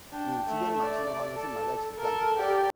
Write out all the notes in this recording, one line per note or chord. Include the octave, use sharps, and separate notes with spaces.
D4 G5
A3
D5
A4
A4 A#4
G4 D5